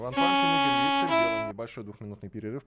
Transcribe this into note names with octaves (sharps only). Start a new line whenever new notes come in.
C#4
E4